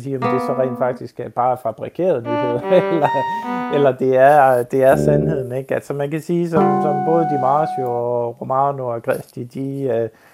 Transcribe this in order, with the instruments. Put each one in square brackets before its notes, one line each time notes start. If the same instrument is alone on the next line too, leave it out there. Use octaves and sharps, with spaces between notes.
[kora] A#3 B3
[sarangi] D4
G3
A#5
B3
[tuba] D2 [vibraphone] G4 D5
[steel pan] G3 F4 [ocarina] F#5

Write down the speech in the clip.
sige, om det så rent faktisk er bare fabrikerede nyheder, eller, eller det, er, det er sandheden. Ikke? Altså man kan sige, som, som både Di Marzio og Romano og Gresti, de, øh,